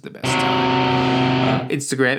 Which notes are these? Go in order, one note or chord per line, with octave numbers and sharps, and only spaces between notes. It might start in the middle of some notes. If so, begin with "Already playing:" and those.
C3 F#3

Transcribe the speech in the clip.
the best time. Uh, Instagram